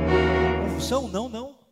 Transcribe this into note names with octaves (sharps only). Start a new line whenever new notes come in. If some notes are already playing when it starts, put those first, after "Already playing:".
Already playing: D#2 C#3 E3 A#3
F#4 A#4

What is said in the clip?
É convulsão? Não, não.